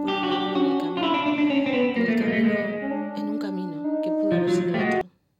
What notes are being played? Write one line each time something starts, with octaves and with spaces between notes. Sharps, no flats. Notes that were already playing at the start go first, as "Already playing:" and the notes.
Already playing: D4
G4
F#4
G4
D4
C#4 F#4
D4
F4
E4
D4
D4
D4
C#4
C4
B3
A#3
A3
G#3
A#3
A3
G#3
C#4
D4
D#4
F3 F4
F#3
A3 G4
G#3 F#4